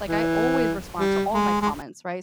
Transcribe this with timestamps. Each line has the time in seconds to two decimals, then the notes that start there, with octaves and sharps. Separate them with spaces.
0.08 E3
0.99 G3
1.34 G#3
1.62 G#3